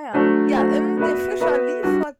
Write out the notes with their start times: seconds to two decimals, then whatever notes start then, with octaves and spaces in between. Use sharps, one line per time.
0.13 F#3 A3 D4 F#4 C5
0.54 F#3 A3 D4 F#4 C5
0.97 B3 F#4 B4 E5
1.40 B3 F#4 B4 E5
1.83 G3 D4 F#4